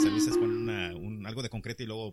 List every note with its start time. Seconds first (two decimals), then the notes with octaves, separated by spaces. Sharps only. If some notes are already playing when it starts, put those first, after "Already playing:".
Already playing: D#4
0.31 F4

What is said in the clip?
San Luis Ah. les ponen una, un, algo de concreto y luego